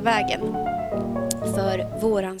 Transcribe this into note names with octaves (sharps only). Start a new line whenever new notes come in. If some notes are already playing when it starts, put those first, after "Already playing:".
Already playing: C3 E3 G#3
F#5
D3 F#3 A3
F#5
F5
E5
A#2 G3 D#5
C#5
A2 F#3 A3 D#5
D5
D#5
D#5
D3 F#3 A3 E5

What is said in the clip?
vägen för våran